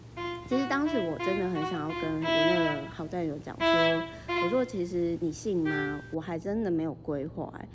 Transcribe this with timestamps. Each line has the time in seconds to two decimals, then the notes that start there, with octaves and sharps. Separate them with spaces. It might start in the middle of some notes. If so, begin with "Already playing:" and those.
0.17 F4
0.51 F#4
0.86 E4
1.20 F4
1.55 F#4
1.89 F4
2.23 E4
3.61 E4
4.29 F4
5.66 G4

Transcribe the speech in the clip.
其实当时我真的很想要跟我那个好战友讲说，我说其实你信吗？我还真的没有规划。